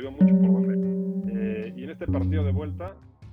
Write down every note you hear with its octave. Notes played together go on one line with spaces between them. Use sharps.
F#3 G3
F#2